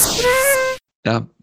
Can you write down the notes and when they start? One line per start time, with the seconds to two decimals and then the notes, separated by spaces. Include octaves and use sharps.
0.18 A#4
0.22 B4
0.33 C5
0.44 C#5
0.54 C5